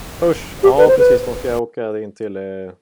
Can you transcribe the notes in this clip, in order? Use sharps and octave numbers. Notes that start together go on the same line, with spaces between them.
G4
B4
C5
B4